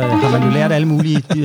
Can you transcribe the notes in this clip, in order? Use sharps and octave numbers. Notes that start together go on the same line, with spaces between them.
D4
D#4
G#4
A#3
G#3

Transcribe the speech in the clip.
har man jo lært alle mulige